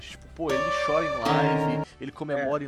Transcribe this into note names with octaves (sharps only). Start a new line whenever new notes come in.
C#5 D5
D3 D#3 C#4 A#4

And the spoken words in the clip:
Tipo, pô, ele chora em live, ele comemora é.